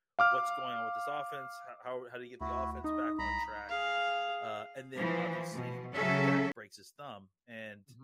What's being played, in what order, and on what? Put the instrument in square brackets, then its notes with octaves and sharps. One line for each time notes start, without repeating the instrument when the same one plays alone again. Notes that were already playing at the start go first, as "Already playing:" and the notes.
[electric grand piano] F5 D6 F6
[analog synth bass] D2 [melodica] E4 F#4
[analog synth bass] D#4 [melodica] D#5
[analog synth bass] C2 [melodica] A#5 B5
[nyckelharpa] G#4 F5
[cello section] E3 F3
B2
C#3 F#3 C#4 A4 E5